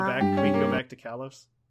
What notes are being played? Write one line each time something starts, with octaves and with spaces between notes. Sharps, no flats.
G2 G4
C#4
G2
A#3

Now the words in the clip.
go back. We can go back to Kalos.